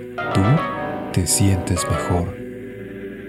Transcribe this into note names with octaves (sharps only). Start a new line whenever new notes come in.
F2 D3 G3 B3 D#4 D#5 F5
D5 E5
D5 E5
C#5 D#5
F2 D3 G3 B3 D#4
F2 D3 G3 B3 D#4
F2 D3 G3 C#5 D#5
D5 E5